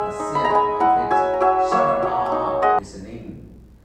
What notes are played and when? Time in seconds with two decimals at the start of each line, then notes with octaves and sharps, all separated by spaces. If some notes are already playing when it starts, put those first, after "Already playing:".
Already playing: G#3 E5 G#5
0.20 D#4
0.35 B5
0.45 A#5
0.50 G#3 G#5 B5
0.80 E4 F#5 A#5
1.11 F#3 E5 G#5
1.33 A#5
1.41 F#3 E5 G#5
1.71 A#3 C#5 E5
2.03 F#3
2.32 D#4
2.62 G#3 D#5 F#5